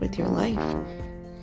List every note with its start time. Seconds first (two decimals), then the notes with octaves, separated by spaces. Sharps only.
0.18 A#1
0.56 D#2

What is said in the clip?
with your life.